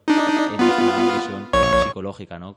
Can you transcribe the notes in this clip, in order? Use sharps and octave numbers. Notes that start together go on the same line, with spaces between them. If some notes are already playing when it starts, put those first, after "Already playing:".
D4 D#4
B3 F4
A#1 C#5 C#6